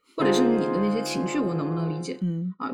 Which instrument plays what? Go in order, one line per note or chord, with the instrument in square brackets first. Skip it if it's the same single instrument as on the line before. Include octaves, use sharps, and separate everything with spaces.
[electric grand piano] D3 G#3 D#4 F4 G#4 C5